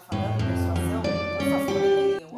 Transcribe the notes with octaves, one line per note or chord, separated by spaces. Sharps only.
A2
F2
F2
D5
C#4
G4